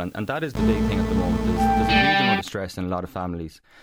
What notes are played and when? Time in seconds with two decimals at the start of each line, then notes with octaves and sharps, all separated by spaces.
0.54 A#1 A3
1.57 G5
1.89 G3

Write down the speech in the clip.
And, and that is the big thing at the moment. There's, there's a huge amount of stress in a lot of families.